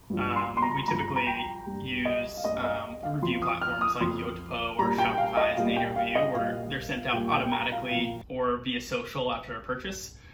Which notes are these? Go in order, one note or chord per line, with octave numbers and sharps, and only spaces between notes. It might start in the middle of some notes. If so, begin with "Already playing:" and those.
G2 F3
C6
C6
A#5
G2 F3 A#5
A#5
G5
G2 G3
D#5
F5
G2 G3 D#5
D#5
F5
F2 F3 C6
D#6
F6
D#6
F2 F3 C6
A#2 G3 A#5
G5
G5
F5
D#5
A#2 G3 F5
G5
F5
D#5
A#2 G3 F5
A#2 G3 G5
G5
G5
A#5
F5
A#2 F3 F5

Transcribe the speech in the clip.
um, we typically use um, review platforms like Yotpo or Shopify's native review, where they're sent out automatically or via social after a purchase.